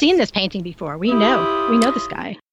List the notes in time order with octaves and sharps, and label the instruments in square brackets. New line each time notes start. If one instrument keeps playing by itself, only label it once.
[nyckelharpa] E4 G4 [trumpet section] F4 C#5 D#6